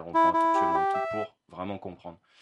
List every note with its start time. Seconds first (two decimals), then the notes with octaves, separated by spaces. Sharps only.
0.14 E4
0.33 E4
0.55 G4
0.74 G4
0.94 E5